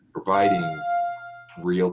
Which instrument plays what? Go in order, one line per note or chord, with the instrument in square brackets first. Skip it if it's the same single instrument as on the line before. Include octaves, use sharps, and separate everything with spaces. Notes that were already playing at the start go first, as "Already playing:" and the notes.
[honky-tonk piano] F5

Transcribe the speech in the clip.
providing real